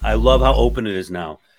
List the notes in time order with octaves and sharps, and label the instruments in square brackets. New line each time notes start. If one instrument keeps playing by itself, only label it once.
[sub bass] G#1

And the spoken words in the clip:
I love how open it is now.